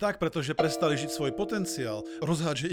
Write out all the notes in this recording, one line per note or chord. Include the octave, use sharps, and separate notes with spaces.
E4 A#4 D5 E5 F5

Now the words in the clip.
tak, pretože prestali žiť svoj potenciál, rozhádže